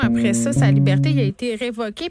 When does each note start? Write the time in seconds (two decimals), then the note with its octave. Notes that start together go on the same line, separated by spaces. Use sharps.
0.03 A#2
0.56 C#3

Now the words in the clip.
Après ça, sa liberté a été révoquée.